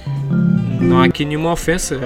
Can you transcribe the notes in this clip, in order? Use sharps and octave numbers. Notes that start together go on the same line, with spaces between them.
C#3
F3 G#3
A#2
F3 C4 F4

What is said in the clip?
Não há aqui nenhuma ofensa.